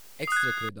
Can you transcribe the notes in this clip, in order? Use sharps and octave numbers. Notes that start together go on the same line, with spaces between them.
D#6 F#6 G#6 C7